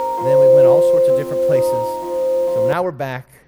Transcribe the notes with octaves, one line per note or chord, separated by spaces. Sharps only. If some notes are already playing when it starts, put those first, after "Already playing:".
Already playing: C4 D#4 G4 A#4
F3 C5
F3
C4
D#4
F3
F3